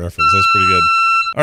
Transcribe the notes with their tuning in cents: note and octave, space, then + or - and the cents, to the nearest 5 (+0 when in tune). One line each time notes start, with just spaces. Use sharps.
E6 +35